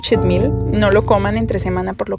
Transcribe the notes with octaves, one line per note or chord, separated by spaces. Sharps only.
B1 F#2 A#2 A4 F5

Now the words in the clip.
cheat meal, no lo coman entre semana por lo